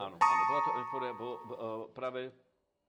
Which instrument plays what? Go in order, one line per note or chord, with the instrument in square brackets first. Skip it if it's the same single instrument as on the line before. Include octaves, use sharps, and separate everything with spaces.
[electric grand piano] A5 A#5 C#6 D#6